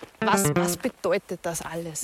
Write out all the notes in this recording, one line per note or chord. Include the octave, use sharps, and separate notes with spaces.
A3
G3
D3
F3